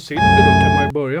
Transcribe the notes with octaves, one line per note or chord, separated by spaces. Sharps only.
C2 F#2 A3 G#5